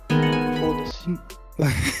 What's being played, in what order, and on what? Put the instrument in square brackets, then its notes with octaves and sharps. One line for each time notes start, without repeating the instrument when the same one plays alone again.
[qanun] D#3 G#3 B3 G#5
F#5
G#5
B5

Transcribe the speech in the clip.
Foda-se.